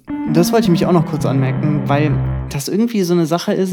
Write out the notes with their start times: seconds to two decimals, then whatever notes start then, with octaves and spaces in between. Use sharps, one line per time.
0.10 D4
0.28 A#3
0.47 A#3
0.65 G3
0.83 E3
1.01 E3
1.20 C3
1.38 A3
1.57 G3
1.75 C3
1.93 C3
2.12 C2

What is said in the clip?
das wollte ich mich auch noch kurz anmerken, weil das irgendwie so eine Sache ist.